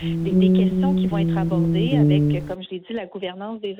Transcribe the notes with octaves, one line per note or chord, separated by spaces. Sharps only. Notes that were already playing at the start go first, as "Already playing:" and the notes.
Already playing: E3
F#3
F#3
E3
E3
D3